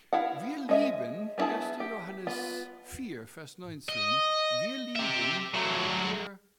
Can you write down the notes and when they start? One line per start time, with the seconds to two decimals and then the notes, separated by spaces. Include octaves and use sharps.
0.13 E4 F5 F#5
0.69 G#3 D#5 E5
1.38 B3 C#4 E4 G#4 A5
1.80 G4
2.27 B3 F4
3.89 D#5
4.96 G4 E5
5.54 F#3 A3